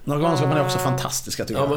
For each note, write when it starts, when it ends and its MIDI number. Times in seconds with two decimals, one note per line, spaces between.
0.23 1.05 54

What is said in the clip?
Galenskaparna är också fantastiska tycker Ja, jag.